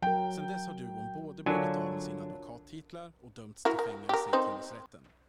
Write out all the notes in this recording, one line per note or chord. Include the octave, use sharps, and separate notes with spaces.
F#3 A#4 G5
D3 F#3 D4 F4 A#4 C#5 G#5
E4 F#4 A#4
A#4
G4 A#4
C4 D#4 C5